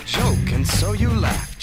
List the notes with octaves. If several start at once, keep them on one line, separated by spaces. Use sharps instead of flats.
F1 C2 F#2 B2
G#1 E2
G1
D#2 G#2 B2 A3